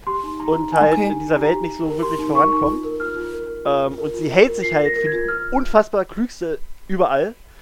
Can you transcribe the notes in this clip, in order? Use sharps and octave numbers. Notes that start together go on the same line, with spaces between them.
G4 C6
D#4
D#4 A#5
D#4
D#4 G#5
D#4
G4
D#4
G4 A#5
G4
G4
A#4
G4 C6
D#4
A#4 C#6
D#4
F4
A#4
F4 F6
F4
A#4
A#4
F4
F4
A#4
F4
F4
A#4
F4 C7
A#4
A#6
A#4 A#6
G#6
F4
F4 F6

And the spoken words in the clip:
und halt Okay. in dieser Welt nicht so wirklich vorankommt. Ähm, und sie hält sich halt für die unfassbar klügste überall.